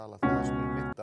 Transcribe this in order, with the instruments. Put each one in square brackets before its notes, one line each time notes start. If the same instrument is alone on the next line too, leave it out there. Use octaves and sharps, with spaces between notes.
[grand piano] C#2 B2 C#4 F#4